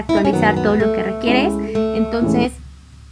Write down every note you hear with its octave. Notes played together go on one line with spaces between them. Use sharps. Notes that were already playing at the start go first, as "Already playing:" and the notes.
E4
D#4
C#4
F#2 D#3 F#3 B3
B3
A3
G#3 C#4 E4
A3
A2 E3 G#3 C#4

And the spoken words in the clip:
actualizar todo lo que requieres. Entonces,